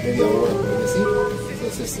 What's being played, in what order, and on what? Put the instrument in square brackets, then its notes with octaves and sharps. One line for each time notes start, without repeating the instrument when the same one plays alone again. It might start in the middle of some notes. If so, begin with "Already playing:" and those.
[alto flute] D#4 [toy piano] G#4
[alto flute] F4
G4
B4
[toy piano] G#4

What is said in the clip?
media hora por ahí así. Entonces